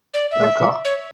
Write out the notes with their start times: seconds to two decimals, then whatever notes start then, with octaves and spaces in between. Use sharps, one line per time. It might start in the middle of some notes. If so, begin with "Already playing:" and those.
0.14 D5
0.31 E5
0.85 C#5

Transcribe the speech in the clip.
D'accord.